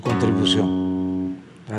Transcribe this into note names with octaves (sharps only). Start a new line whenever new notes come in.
F#2 C#4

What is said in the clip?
contribución a